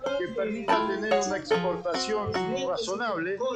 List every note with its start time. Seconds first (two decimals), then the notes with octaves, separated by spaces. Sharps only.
0.06 C5
0.68 E4 F4 G5 A5 B5
1.11 F#4 G#4 C#5 F#5
1.51 F3 A#3 G#4 A4
1.94 C4 F#4
2.34 F#3 F#4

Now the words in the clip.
que permita tener una exportación razonable